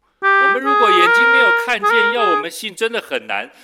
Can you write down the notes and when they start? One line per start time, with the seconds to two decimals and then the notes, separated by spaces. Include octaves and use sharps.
0.24 G4
0.66 G#4
0.99 G#4
1.07 A#4
1.83 G#4
1.91 A#4
2.18 G#4